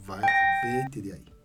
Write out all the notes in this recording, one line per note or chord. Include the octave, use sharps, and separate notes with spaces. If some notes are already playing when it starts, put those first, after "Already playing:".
G5 A#6